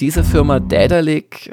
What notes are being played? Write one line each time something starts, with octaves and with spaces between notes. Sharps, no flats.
G1 E2
F#3
F1